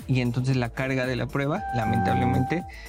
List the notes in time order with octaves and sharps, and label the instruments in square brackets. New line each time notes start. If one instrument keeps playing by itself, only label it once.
[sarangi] G5
[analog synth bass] F#2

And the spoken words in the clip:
y entonces la carga de la prueba, lamentablemente,